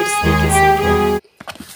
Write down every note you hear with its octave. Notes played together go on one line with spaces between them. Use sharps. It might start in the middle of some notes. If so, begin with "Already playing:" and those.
Already playing: G#4
D#2 D#3 G#3
G4
E2 B2 G3 G#4